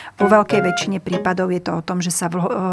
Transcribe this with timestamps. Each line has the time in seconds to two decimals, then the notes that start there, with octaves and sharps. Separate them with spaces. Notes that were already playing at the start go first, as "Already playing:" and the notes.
0.20 F#2 F#5
0.50 C#3 G#3 F5
0.81 D#3
1.13 G#3 D#4 G#4 C#5